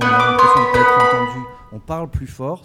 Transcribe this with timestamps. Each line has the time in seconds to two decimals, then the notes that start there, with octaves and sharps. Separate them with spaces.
0.01 B3 F#5
0.20 D6
0.39 B3 C6
0.57 B5
0.74 B3 B5
1.00 B5